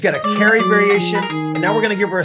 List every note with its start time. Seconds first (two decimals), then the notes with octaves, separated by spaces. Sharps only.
0.14 D#5
0.24 G#3 D5
0.36 D5
0.48 F5
0.59 F#3 D5
0.90 F#4
0.94 F3 G#4
1.15 B4
1.22 A#4
1.30 D#3 G#4
1.55 G#4
1.66 A#4